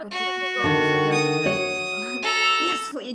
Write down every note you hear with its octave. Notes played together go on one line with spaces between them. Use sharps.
F#4
D3 D#3
D#6
F#4 C#5
A4 A#5